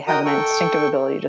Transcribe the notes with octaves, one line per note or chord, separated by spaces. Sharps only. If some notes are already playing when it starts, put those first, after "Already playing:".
F#4 A#4 D#5 G5 A#5 D#6
A4 G5 C#6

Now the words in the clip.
have an instinctive ability to